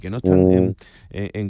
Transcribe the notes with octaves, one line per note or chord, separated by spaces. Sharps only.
F#2